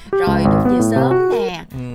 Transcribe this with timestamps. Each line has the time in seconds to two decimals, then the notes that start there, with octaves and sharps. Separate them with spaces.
0.13 G4
0.27 C#2
0.45 G#1
0.65 B3
0.79 A2
0.96 C3
1.11 F#4
1.32 A#4